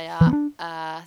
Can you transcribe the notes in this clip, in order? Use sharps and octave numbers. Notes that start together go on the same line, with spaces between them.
E3
B3
D4